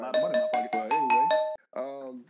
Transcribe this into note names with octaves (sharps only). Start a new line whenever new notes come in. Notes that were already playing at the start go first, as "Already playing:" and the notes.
D#5
D#5
F#5
F#5
A5
A5
D#5